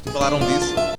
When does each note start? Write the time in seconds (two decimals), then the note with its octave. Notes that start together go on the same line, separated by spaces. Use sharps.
0.07 G#4
0.21 D4
0.41 F4
0.62 A5
0.77 E5